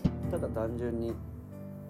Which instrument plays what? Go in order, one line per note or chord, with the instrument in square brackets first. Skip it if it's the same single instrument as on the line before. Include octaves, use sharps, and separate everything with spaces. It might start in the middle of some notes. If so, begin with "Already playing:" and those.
[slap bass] D#2 A#2 G3 B3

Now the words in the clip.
ただ単純に、